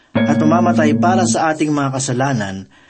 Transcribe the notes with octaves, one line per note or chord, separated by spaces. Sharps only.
A2 A#3 C#5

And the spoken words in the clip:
at mamamatay para sa ating mga kasalanan,